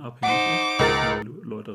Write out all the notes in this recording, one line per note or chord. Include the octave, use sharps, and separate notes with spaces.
D#4 C5 F#5 D6
C#2 A#4 A6